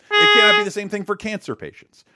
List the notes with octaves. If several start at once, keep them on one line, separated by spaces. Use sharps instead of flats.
G#4